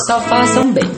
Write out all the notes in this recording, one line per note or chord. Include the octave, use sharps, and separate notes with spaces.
G#2 E3 A3 E4